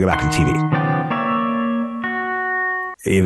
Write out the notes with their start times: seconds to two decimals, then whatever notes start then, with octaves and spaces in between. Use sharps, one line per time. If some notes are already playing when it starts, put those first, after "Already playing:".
0.13 D#3 F#5 C6
0.72 C#3 F3 B3 D5 G5
1.10 A#3 C#5 D5 E5
2.04 F#4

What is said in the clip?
go back to the TV. it,